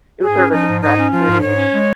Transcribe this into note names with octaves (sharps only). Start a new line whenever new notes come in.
G#2 G#4
C#4
F3 D#4
G#2
G#2 D#4
C#4
F3 F4
G#2
G#2 C#5
C#4
G#3